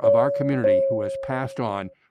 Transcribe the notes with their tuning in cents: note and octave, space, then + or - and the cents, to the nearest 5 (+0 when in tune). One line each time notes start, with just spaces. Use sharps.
C#5 +35
C#5 -40